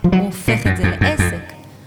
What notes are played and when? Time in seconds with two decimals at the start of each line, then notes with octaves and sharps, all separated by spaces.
0.04 F3
0.12 F#3
0.48 A#2
0.66 F#2
0.83 F2
1.01 F#2
1.19 F2